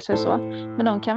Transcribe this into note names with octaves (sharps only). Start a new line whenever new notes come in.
A2 A4 C5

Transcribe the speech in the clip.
sig och så. Men de kan